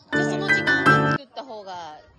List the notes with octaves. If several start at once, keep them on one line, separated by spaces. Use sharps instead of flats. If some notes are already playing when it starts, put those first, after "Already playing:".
D3 A3 D4 F#6 A6
G6 B6
F#6 A6
D3 A3 D4 E6 G6